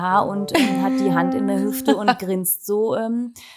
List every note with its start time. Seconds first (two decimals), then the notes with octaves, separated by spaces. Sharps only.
0.09 D3
0.59 C4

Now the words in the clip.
Haar und ähm, hat die Hand in der Hüfte und grinst so, ähm,